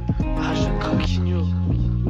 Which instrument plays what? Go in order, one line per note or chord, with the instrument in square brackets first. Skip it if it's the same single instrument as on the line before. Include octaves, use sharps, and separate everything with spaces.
[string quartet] C4 [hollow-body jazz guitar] D#4
[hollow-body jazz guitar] D#3
G#3
[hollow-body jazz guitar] G#3 [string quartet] C4
[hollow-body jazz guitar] D#3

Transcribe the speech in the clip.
Un jeune craquigno.